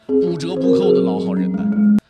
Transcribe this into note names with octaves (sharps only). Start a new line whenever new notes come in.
C4 G#4
C4 F4
C4 G#4
C5
C4 A#4
F#4
F#3 G#4
C4
F#3
C#4
G#3
G#3